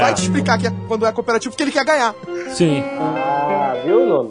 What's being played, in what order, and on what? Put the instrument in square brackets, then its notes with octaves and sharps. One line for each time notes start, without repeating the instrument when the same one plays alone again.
[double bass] G#2 [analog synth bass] F#3
[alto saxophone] F4
C4
C#4
D#3
C5
G3
E5
B4
F4